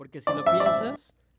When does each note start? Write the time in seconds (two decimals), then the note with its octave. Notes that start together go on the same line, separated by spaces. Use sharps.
0.27 D5
0.46 E5
0.60 D5
0.66 E5